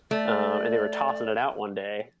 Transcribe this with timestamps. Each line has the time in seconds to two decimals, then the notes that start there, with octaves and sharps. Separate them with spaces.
0.11 A3 D5